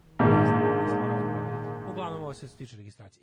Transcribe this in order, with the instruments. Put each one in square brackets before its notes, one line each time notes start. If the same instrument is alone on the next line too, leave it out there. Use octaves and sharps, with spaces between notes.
[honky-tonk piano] A#1 G#2 D#3